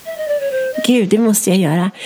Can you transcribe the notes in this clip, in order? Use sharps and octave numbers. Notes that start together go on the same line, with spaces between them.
E5
D#5
D5
C#5
C5
D#5